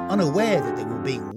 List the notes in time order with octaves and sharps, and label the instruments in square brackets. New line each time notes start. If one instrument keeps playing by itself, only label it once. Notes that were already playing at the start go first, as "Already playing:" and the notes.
Already playing: [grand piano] F2 F4
D3
D3 A4
G#4
G4
D3 F#4
F2
F#4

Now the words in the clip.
unaware that they were being